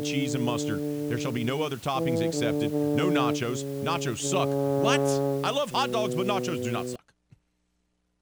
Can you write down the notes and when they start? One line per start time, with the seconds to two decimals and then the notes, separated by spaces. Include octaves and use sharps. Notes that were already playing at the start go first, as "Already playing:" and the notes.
Already playing: D3
1.95 E3
2.33 D3
2.70 D3
3.46 C#3
4.21 C#3
5.71 B2